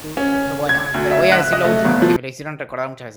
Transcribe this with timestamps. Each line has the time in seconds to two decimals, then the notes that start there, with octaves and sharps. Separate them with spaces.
0.17 C#4
0.69 G#6
0.94 D2
1.11 E5
1.32 F#6
1.53 D#5
1.64 A3
1.85 G1
2.02 F3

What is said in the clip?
to stop Bueno, pero voy a decir lo último porque me lo hicieron recordar muchas